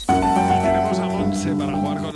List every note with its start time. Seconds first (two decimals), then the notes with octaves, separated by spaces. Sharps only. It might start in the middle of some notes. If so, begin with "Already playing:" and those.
0.09 F#2 F#5
0.22 A5
0.36 F#3 G5
0.50 F#5
0.63 F#2 E5
0.91 F#3
1.19 G2
1.47 D3 F#3
1.74 G2 G5